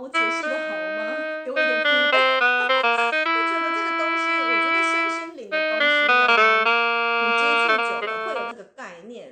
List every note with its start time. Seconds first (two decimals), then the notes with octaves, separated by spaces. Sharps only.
0.14 E4
0.43 D#4
1.56 D#4
1.85 D4
2.12 C4
2.40 B3
2.69 C4
2.83 A#3
2.98 A#3
3.12 D#4
3.26 E4
5.52 D#4
5.80 D4
6.08 B3
6.28 A#3
6.37 A3
6.65 A#3
7.68 A3
7.78 A#3
8.02 G#3
8.07 A3
8.35 A#3